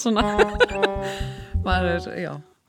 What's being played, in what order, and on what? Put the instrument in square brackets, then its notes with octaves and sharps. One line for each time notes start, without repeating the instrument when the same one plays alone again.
[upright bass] D#3 [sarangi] G#3
[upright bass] E3
D#3
[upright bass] D3 [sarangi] G3
[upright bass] C#3
C3
A#2
F2
[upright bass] E2 [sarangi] F#3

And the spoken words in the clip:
svona maður er, já